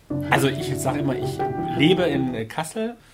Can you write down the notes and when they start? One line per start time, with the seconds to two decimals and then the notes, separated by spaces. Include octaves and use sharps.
0.10 F#1 D4
0.29 D3
0.35 E4
0.48 F#1
0.60 F#4
0.66 F#1
0.84 F#1 D4
0.99 E2 E4
1.10 F#4
1.21 F#1 G4
1.39 D3 G4
1.58 E3
1.77 E3
1.96 E2
2.14 E3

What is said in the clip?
Also ich sage immer, ich lebe in äh, Kassel